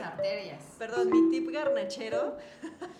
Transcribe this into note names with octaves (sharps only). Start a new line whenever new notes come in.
D5
F#4
E4
C#5
D5